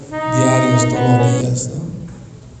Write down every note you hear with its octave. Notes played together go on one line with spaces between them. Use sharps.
D#4
B3
C#4